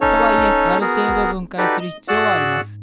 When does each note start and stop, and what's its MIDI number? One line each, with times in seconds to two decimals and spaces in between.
0.01 0.78 61
0.01 0.78 63
0.01 0.78 69
0.01 0.78 73
0.81 1.31 59
0.81 1.31 66
0.81 1.31 68
0.81 1.31 70
1.58 1.77 63
1.58 1.77 66
1.58 1.77 67
1.58 1.77 69
1.58 1.77 71
1.58 1.77 74
1.80 1.97 75
2.08 2.61 66
2.08 2.61 68
2.08 2.61 74
2.08 2.61 85
2.08 2.61 88
2.08 2.61 90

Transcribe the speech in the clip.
とはいえある程度分解する必要はあります。